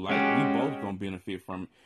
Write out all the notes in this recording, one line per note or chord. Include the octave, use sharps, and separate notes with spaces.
G#3 C#4 F#4 G4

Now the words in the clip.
Like we both gonna benefit from it.